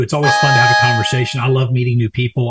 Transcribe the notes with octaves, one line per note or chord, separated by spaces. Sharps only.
D#5 G#5